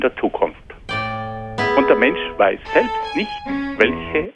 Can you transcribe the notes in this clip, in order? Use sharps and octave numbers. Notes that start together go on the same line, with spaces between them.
A2 D5 G5
B3 E4 G#4 B4
A4
G#5
C#4
E2